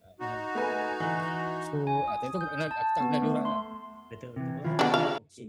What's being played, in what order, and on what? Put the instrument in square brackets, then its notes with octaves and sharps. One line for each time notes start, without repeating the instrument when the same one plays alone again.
[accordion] D#4 F#4
[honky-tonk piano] A3 B4 G#5
E3
[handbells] G#5
D#6
G6
A5
B3
A3
C6
[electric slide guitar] C3 E3
D#3 E4 F4
[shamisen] B3 D4 [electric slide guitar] F4 G#4 D#5
[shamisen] F5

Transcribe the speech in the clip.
Uh, so uh, time tu aku tak kenal aku tak kenal dia orang lah betul betul. Oh, so okay.